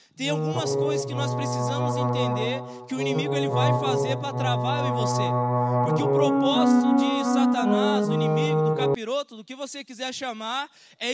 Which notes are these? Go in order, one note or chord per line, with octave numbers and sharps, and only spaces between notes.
D#3
B2
C#3
B2
C#3
D#3
C#3
B2
C#3
B2
B2
D#3
C#3
C#4
B3
C#4
B3
B3
G#3
D#3
D#3
C#3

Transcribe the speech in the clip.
tem algumas coisas que nós precisamos entender que o inimigo ele vai fazer para travar eu e você. Porque o propósito de Satanás, do inimigo, do capiroto, do que você quiser chamar, é